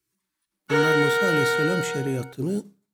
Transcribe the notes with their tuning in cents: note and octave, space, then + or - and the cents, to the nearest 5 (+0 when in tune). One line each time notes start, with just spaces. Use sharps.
A#4 +0 F#5 +0